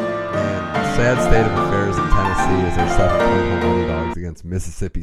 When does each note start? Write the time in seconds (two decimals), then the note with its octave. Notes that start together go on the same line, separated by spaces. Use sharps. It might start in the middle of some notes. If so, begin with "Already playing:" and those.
Already playing: A#1 A2 F3 D5
0.33 D#2 D#3 D#5
0.74 A1 G2 D3 F5
1.15 D#2 D3 F3 D#5
1.26 F5
1.36 G5
1.56 D2 D3 F3 D6
1.97 D#2 D#3 D6
2.12 C6
2.25 A5
2.38 D2 C3 F3 G5
2.79 A1 A2 F3 G5
2.90 F5
2.99 D#5
3.09 D5
3.20 C2 A#2 F3 A#4
3.61 A#1 A#2 F3 A#4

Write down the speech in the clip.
Man, sad state of affairs in Tennessee as they're seven point home underdogs against Mississippi